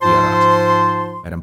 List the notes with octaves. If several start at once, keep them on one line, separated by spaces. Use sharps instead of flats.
G#2 F3 F4 C5 A5 C6